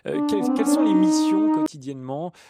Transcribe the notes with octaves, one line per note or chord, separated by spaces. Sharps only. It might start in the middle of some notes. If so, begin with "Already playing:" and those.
D4
B3
C4
C#4
D4
D#4